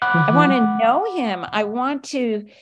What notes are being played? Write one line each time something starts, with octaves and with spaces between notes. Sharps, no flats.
F#5 B5 D6 F#6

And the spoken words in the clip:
Mm-hmm. I want to know him. I want to